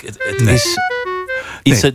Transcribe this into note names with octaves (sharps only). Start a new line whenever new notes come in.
C5
G4
D5
F4
F#5
B4
F#4
C5